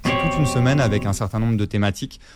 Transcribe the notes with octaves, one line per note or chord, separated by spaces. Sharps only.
F2 B2 C4 C#4 G4 C#5